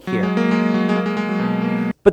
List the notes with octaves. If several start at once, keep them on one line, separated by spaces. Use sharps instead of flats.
F#3
G#3
A#3
G#3
F#3
G#3
A#3
G#3
G#3
F#3
B2
A#3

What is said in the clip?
here. But